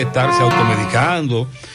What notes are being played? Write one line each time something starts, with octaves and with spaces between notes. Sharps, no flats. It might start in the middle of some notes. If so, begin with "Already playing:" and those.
Already playing: F#3 A3
F4
F#3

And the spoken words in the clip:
estarse automedicando.